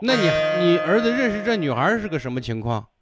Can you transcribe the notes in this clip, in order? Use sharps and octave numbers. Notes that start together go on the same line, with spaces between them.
D#3 F3 D#4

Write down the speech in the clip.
那你你儿子认识这女孩是个什么情况？